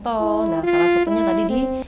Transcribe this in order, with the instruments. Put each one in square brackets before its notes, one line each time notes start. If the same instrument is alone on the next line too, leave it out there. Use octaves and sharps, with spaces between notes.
[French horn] E4
F4
E4
C4